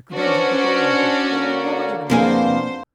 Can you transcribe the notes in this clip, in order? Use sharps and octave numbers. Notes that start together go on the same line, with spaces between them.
C#4 D4 F#4 B4 C5
D3 A#3
F2 A#3 B3 D4 G#4 C5